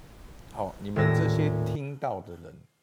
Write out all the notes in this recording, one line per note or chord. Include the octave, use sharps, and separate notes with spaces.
D#1 A2 E6 A#6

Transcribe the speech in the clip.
好，你们这些听到的人，